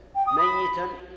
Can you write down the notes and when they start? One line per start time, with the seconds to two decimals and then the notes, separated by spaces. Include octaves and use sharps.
0.15 G5
0.27 D#6
0.38 B5